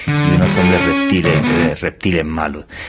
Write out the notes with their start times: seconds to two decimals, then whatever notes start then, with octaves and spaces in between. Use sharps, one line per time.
0.08 D3
0.42 D#2 G3
0.56 F4 A4
0.80 C#4
1.25 D2 C#5
1.43 B3 F4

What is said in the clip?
y unos hombres reptiles, eh, reptiles malos.